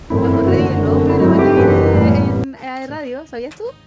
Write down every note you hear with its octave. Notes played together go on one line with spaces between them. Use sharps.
G1 F#2 E3 A3 C4 E4
F#1 F#2 D3 A3 F#4
F#1 F#2 D3 A3 C4
E4
G2 F#3 A3 C4 F#4
G4
F#1 F#2 E3 B4
A1 A2 G3 B3